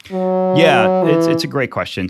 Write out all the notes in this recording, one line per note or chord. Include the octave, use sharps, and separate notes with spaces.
F#3
F#3
E3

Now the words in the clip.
Yeah, it's, it's a great question.